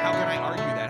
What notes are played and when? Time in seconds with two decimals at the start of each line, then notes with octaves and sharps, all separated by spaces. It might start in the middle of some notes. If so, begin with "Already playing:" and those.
Already playing: B2 A3 D4 E4
0.13 F#3
0.36 B2
0.57 A3